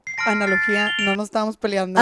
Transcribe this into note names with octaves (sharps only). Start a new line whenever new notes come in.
C7
A5 C6 F6 A#6 D7
A6 C7
F7
G7
D7 F7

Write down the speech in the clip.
analogía, no nos estábamos peleando.